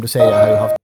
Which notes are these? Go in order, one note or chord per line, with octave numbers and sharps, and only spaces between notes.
D#5